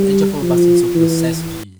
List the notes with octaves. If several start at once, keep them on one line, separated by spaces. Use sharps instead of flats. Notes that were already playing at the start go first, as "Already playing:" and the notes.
Already playing: G3
F3
E3